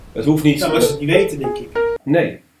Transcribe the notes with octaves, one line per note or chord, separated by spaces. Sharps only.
A#4
A4
A4
G#4
A#4